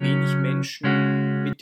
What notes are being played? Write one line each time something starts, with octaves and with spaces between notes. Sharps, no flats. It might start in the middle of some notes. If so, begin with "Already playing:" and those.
Already playing: C#3 F#3 C#4
C#3 G#3 C#4 F#4